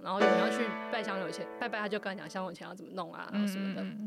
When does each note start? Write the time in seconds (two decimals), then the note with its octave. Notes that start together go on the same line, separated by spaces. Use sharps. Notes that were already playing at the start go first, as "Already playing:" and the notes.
0.20 A3 E4 B4 C#5 D5 F#5